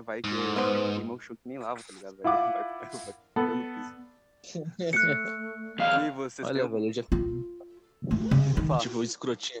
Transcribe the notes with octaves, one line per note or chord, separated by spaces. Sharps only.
G#2
B3 C5
E4 F4 F#5 D6
B3 A4
A3 F#6 C#7
E2 F5
F4
A3
C#3
D#3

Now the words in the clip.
Vai que que- queima o chão que nem lava, tá ligado? Vai, vai, vai furando o piso. E aí, vocês Olha, têm velho, eu já o tipo escrotinho.